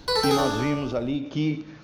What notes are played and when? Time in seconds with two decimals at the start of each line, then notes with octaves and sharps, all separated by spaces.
0.08 B4
0.16 A4
0.23 G5
0.31 G#4
0.39 D4